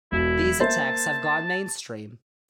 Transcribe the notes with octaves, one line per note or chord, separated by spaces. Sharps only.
E1 B2 E4
A#3 C5 E5 A5